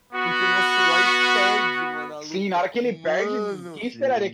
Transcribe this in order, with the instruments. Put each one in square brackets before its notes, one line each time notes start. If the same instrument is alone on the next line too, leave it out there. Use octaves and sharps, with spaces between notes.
[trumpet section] B3 F#4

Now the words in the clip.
Porque o nosso herói perde, mano. A luta. Sim, na hora que ele perde, Mano, quem esperaria sim.